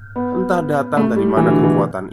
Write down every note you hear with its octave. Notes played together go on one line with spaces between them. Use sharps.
B3
A3
G3
E3
B2
D3
E3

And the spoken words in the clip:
entah datang dari mana kekuatan